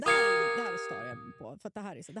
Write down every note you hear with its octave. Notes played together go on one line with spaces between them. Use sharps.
G4 A#4 F5 D#6 G#6 C#7